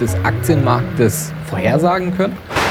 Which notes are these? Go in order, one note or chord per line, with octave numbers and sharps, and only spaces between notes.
F#2
A2
B2
A2
B2
F#3
D#3
F#3
E3
F#3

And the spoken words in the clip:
des Aktienmarktes vorhersagen können?